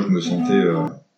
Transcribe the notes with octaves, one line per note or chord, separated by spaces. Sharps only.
B3
A3
B3
D4